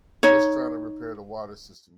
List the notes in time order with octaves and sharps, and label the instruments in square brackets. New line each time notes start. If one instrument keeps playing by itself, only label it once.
[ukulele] D#4 C#5